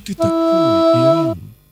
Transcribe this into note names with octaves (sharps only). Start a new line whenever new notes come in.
E4